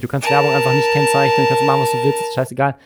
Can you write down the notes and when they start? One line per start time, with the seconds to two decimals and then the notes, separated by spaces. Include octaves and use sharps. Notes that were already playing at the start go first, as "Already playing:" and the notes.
0.21 A#4 A5